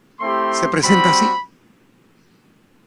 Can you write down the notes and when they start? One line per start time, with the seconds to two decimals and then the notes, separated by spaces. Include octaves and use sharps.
0.20 A3 C4 E4 G4 C6
0.84 G3 C4 F#4 B5